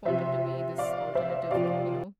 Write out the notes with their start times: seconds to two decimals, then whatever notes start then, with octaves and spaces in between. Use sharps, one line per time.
0.05 C3 F3 C5 E5
0.78 D5 F5
1.15 C5 E5
1.51 C3 F3 D5 F5